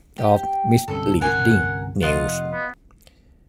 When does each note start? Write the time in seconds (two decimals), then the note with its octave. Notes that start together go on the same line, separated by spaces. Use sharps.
0.18 G4
0.88 G1 C2 C#4 A4
1.21 A#4 F#5 G#5
2.02 F1 F4 D#5 F#5
2.52 B3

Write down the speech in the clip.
of misleading news